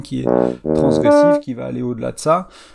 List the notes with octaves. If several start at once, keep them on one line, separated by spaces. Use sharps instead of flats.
B1
D#2
D4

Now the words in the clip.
qui est transgressif, qui va aller au-delà de ça.